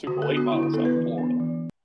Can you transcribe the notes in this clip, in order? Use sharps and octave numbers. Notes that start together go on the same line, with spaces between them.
D3 F#4
A4
B3 D4
F#4
D3 E4
E4
B3 D4 A4
B4
E3
B3 D4
E3